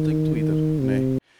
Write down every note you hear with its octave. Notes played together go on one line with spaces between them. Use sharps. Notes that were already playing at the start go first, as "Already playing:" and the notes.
Already playing: D#3
D#3
C3